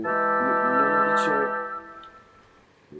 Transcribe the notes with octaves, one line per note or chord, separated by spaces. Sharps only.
E3 G#3 G4 A5 E6